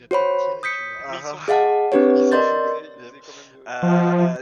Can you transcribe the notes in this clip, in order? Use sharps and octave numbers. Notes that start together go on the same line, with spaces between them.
F#4 C5 C#5 B5
D#6 G6 B6 C#7
G#4 D#5 F5 F#5 A5
C4 D4 G4 B4 C#5
A#4 D5 D#5 C6 G6 A6
F3